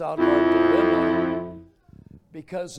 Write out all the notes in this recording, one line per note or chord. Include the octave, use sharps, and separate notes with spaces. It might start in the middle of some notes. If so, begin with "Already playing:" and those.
F2 E4